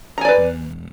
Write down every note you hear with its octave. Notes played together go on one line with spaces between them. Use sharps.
B4 D5 G#5 A#5